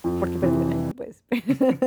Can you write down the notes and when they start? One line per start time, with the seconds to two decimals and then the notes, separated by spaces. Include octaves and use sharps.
0.04 F2
0.42 C3 E3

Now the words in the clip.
porque perdió un año, pues.